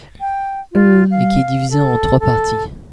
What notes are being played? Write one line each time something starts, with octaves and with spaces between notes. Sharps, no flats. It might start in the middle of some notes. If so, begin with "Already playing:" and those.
G5
F4
F5
A4
A4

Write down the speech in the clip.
Et qui est divisée en trois parties.